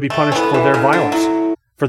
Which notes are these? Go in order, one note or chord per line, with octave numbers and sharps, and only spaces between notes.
A3
C#4
B3 E4 A4 E5
E3
C#3
D3
F#3 E4 A4 E5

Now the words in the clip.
be punished for their violence, for